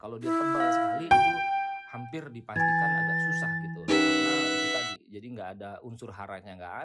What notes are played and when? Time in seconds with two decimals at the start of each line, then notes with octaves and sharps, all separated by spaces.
0.23 E4
0.60 F5
1.11 G5
2.56 E3 G#5 G#6 A6
3.88 C#4 D#4 G4 A#4 B4 E5 F#5